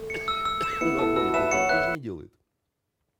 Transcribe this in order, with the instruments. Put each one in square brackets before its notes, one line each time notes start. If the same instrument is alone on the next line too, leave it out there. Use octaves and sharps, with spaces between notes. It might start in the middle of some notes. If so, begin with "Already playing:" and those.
Already playing: [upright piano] A3
[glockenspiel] C#7
E6
E6
E7
[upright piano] B3 E4 [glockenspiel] C#7
[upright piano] E4 A4 [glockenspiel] E6
[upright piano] F#4 B4 [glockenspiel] E6
[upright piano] B4 E5 [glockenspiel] E7
[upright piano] C#5 F#5 [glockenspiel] C#7
[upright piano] B4 E5 [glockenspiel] F#6